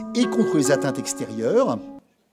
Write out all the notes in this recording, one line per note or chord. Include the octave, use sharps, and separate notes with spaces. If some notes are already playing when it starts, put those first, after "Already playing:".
Already playing: A3
F#4
C#4
C#4
C#4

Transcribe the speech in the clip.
et contre les atteintes extérieures,